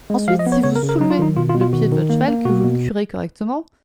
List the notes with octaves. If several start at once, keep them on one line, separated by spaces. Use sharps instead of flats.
G#3
F3 F5
D#5
B3
C#5
C#3 C#5
A#4
C#3
A#4
F#3 D#4
F4
D#3 D#4
B2 F4
F4
B2
F4
D#3 F#4
D#3
A#3
A#3
B2 F#4
B2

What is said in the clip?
Ensuite, si vous soulevez le pied de votre cheval, que vous le curez correctement,